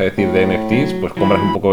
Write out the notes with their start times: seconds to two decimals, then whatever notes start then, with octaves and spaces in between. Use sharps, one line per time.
0.17 A2
0.72 F#3
1.17 E3 F#3 E4 B5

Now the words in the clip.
a decir de NFTs, pues compras un poco